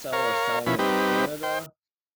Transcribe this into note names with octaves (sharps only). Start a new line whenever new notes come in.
A#4 C#5 F5
B2 F3 C#4 E4 B5
G3 C4 D#4 G4 B4
C5 G5